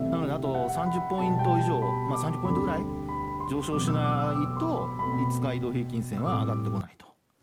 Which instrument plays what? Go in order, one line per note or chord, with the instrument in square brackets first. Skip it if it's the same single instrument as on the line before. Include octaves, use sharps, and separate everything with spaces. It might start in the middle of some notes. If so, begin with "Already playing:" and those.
Already playing: [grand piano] C2 C3 E3 A3 C4 E5
E5
F#5
B5
B2 G3 B3 A5
G5
A5
B5
D6
D2 D3 G3 C4 B5
B5
C6
E2 B2 F#3 C4 D6
E6
D6
E6
D6
C6
B5
B2 A3 C4 B5
E6
A2 G3 C4 D6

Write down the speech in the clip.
なので、あと30ポイント以上、まあ30ポイントぐらい 上昇しないと、5日移動平均線は上がってこないと。